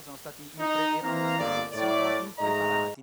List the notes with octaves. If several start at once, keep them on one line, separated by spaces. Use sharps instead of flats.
D#4
E3 A#3 C4 F5 A#5
G1 F2 A#3 D5
A2 D5
G#2 A3 D#5 A#5